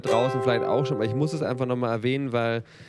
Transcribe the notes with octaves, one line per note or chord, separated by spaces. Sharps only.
G4 C5 D5 E5